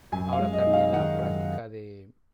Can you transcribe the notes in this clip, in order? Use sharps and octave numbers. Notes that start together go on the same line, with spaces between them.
F#2 G#5
F5
G#3
D#5
D#4
F5
D#3 F#5
F#2